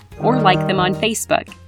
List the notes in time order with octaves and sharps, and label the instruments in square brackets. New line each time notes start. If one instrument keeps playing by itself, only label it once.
[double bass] D#3 G3